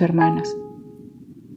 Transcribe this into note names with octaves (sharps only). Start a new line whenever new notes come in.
G#4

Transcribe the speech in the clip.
hermanas.